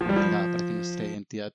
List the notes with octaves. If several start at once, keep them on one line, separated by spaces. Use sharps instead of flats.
F3
G3
F3